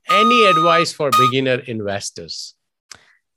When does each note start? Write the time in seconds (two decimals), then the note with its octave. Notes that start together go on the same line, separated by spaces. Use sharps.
0.09 D#6
1.12 D#6